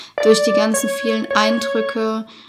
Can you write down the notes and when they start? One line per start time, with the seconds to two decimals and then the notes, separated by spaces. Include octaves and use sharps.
0.18 D5
0.74 C#5
1.31 C#5